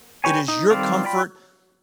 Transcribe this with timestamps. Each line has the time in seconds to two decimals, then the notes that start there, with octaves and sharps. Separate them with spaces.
0.24 G4 B4 C#5 G#5
0.48 D#4
0.70 D#3 G3 C4 D5 F5
1.04 F4 D5 G5 B5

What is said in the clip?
it is your comfort,